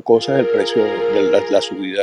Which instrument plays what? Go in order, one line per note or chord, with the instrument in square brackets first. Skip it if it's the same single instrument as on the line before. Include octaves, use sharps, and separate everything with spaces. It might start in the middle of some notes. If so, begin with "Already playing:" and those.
[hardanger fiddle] F4 G#4 [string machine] A#4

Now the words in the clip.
cosa es el precio de la, subida